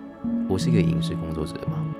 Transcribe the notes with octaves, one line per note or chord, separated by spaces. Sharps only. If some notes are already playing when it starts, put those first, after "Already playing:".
A#3
E3
D#3